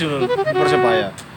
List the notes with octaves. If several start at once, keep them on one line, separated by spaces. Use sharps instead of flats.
F#4
B4
G4
D#5
F#4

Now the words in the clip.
itu Persebaya?